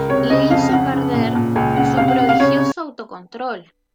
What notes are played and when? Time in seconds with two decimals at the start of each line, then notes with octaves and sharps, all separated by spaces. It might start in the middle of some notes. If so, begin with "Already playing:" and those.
Already playing: C#2 A#4
0.09 C3 C#5
0.30 C#3 D#5
0.50 F2 F5
0.72 C#3 F#5
0.94 C#3
1.14 A#2
1.35 A#2
1.56 C#2 G#5
1.76 C#3 F#5
1.97 C3 F5
2.08 F#5
2.18 C3 F#5
2.29 F5
2.40 C#3 C#5